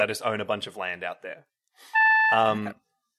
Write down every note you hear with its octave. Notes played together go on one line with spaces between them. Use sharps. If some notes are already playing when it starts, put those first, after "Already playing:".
A5